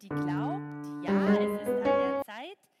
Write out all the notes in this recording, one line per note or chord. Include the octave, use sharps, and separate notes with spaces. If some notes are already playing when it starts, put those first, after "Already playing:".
D3
G3
G#3
B3
C#4